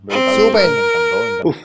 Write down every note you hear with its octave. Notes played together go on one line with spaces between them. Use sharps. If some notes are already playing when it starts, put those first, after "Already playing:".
C4
A#4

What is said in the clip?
brutal. Súper. Me encantó, me encantó.